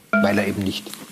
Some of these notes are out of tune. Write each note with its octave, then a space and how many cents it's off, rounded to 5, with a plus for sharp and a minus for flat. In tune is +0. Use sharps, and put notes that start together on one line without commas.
G#3 +0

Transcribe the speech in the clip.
weil er eben nicht